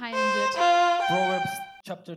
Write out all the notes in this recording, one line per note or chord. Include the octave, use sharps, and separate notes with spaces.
C5
F4
G5